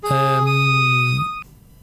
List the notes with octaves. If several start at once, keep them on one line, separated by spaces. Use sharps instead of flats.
G#4
D#6